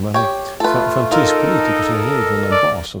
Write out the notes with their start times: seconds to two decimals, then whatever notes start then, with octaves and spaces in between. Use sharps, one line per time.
0.14 G4 C#5
0.60 A3 F4 A4 B4
1.11 D#4 F4 A4 A#4 D#5
2.52 D5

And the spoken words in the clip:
man det. För, för en tysk politiker så är reglerna basen